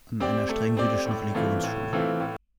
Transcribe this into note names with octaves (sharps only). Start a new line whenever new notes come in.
C4 G4 D5
A3
C4 G4 D5
A2
E3 A3 C4 F4
A2
E3 A3 C4 F4
A2